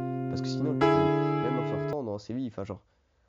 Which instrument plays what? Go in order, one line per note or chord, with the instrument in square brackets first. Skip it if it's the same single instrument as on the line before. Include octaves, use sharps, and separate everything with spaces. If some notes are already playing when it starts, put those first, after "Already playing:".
Already playing: [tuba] C3 [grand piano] F4
[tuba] D3 [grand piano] E4 G#4
[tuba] D3